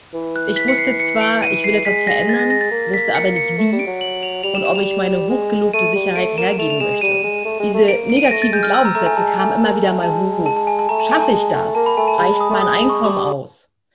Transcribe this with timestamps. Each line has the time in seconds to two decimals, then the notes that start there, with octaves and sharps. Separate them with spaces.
0.14 E3
0.36 F#6
0.56 B6
0.68 C#7
0.78 C7
1.00 C#7
1.21 D7
1.42 D#7
1.64 C7
1.85 G#3 B6
2.07 A#6
2.29 A6
2.39 A#6
2.50 A#6
2.61 A6
2.71 A#3
2.94 B6
3.15 C#7
3.36 C#7
3.58 A3
3.72 G3
3.79 D7
3.87 F#3
4.01 F#7
4.23 F7
4.43 G3 F7
4.55 E7
4.65 E7
4.75 F7
5.29 G#3
5.74 A3 D#7
5.95 G3
6.16 A3 D7
6.37 A#3 E7
6.58 A3 F7
6.70 F7
6.80 G#3 E7
6.91 E7
7.01 G3 D#7
7.24 G#3
7.45 A3
7.60 G#3
7.74 A3
7.88 A#3 D7
8.10 D7
8.17 D#7
8.24 D7
8.31 A3 A#6
8.42 A6
8.52 G#3 G6
8.63 F6
8.74 E6
8.85 A#5
8.95 A3 A#5
9.06 G#5
9.17 G#3 A5
9.39 A3 G#5
9.60 A#3
9.82 A3
10.03 G#3 A5
10.46 A5
10.57 A5
10.67 G#5
10.79 A5
10.89 A3 A#5
11.00 A5
11.11 G#5
11.22 A5
11.32 G#3
11.54 A3
11.75 A#3 A5
11.86 B5
11.97 A3 G#5
12.08 A5
12.19 G#3 B5
12.40 D#6
12.50 A3
12.61 G#3 D#6
12.90 C#6
13.04 G3 D6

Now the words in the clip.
Ich wusste zwar, ich will etwas verändern, wusste aber nicht wie und ob ich meine hochgelobte Sicherheit hergeben möchte. Diese negativen Glaubenssätze kamen immer wieder mal hoch. Schaffe ich das? Reicht mein Einkommen aus?